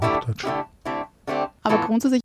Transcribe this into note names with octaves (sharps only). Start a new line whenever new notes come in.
D3 A3 C4 E4 G4
D3 A3 C4 E4 G4
D3 A3 C4 E4 G4
D3 A3 C4 E4 G4
A2 E3 B3 F4 A4